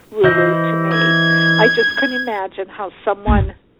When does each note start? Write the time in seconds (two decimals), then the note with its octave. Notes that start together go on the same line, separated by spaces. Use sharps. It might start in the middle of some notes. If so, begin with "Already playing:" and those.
0.24 E3 C5 D#5
0.93 G#6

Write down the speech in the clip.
woo woo to me. I just couldn't imagine how someone